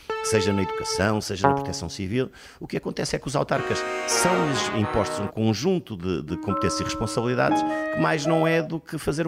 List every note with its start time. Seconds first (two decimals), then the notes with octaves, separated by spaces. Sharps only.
0.10 A4
1.44 C#3
3.54 A#3 C4 D#4 F#4 D#5
4.10 A#2 A#4
4.52 D2 G#3
4.82 B2 D#3 E6
6.27 D#4
6.49 C#5 C6 E6
7.48 D#4 G#5
7.69 D#5
8.24 D#5 E5 F#5